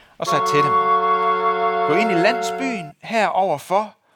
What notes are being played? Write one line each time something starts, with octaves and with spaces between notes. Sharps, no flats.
F#3 A4 F5 C#6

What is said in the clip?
og sagde til dem, Gå ind i landsbyen heroverfor,